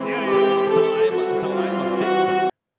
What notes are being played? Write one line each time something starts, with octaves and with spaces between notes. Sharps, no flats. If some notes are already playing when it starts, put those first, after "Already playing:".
Already playing: E3 G#3 C4
G4
A4
E3 G3 C4 F#4
F4
F#4